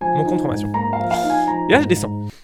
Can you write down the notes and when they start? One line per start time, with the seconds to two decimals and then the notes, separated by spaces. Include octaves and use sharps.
0.01 F3 G#5
0.25 D#4
0.50 G#2
0.74 A#3 A#5
0.93 F5
0.99 F3
1.11 F5
1.23 D#4
1.30 G#5
1.48 F3 A#5
1.72 G#2
1.96 G#2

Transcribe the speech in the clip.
Mon compte formation. Et là, je descends.